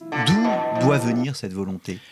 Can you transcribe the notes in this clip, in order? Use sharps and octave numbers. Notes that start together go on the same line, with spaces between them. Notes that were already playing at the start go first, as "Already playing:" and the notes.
Already playing: E4 F4
D3 D4 F4
E4
B2 D4
F2 E4
G4
D4 F4